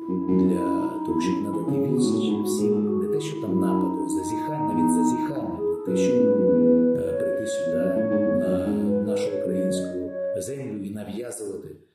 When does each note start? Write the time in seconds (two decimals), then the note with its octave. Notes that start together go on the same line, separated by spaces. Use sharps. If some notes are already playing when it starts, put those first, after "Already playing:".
Already playing: E4
0.08 F#2
0.27 F#2
0.48 E4
0.78 D#4
1.07 E2 E4
1.23 F#2
1.53 E3
1.62 A4
1.68 C#3 G#4
1.86 B2 G#4
1.97 F#4
2.03 G#2
2.08 A2
2.27 G#2 E4
2.43 F#4
2.57 G#2 G#4
2.72 A4
2.80 G#4
2.87 F#4
3.03 G#4
3.17 E4
3.32 E4
3.47 F#2 E4
3.77 D#4
4.07 D#4
4.67 E2
5.27 E4
5.42 E4
5.56 G#4
5.72 A4
5.86 F#2 B4
6.07 B2
6.17 A2
6.27 G#2
6.37 F#2
6.46 E2
7.06 C#5
7.36 C#5
7.66 E2
7.81 F#2
7.96 A2
8.11 G#2
8.25 E2
8.46 F#2
8.65 G#2
8.86 B4
9.05 A4
9.19 B4
9.25 C#5
9.45 F#2 C#5
9.75 D#5
10.05 C#5